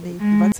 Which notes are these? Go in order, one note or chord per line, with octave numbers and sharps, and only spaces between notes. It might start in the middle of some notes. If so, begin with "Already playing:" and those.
G#3